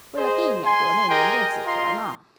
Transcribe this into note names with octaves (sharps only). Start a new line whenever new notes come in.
G#4 C5 D#5
G#5 C6
G4 G#4 A#4 D#5 G5 G#5
F4 D#5 A#5 C6